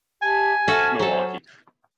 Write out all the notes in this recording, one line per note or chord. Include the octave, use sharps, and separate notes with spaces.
G4 E5 G#5 A5
F#4 A4 C5 E5 A5 F6
F#3 A4 C5 G#5